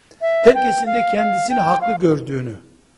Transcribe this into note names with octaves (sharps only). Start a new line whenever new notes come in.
E5
G5
F5
F5
G5
F5